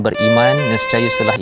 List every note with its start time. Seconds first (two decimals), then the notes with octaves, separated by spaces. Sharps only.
0.16 D5
0.62 C5